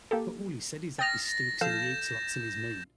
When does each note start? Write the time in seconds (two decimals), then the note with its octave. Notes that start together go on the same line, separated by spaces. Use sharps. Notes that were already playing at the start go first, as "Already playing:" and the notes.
0.11 A#3 G4 A4
0.99 G5 D#6 F6 A6 A#6
1.61 F3 A4 F5 G6 E7